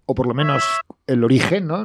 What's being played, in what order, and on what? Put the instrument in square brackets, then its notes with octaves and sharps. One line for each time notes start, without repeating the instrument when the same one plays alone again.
[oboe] C#5 [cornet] E5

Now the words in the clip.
O por lo menos el origen, ¿no?